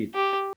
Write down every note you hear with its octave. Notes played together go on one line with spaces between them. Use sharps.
G4